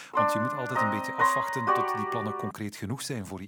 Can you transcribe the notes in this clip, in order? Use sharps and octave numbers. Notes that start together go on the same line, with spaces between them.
D4 C6 E6
C4 D#5 A#5
B4 C#5 A#5 C6
F#4 G4 D5 C#6